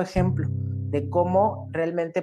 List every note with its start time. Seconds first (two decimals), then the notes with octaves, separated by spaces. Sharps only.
0.17 G2 C3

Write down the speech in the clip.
ejemplo de cómo realmente